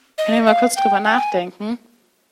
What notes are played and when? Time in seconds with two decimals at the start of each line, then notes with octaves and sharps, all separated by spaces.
0.18 D#5
0.47 F5
0.76 G5
1.04 G#5
1.11 G5
1.18 G#5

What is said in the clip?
Kann ich mal kurz drüber nachdenken.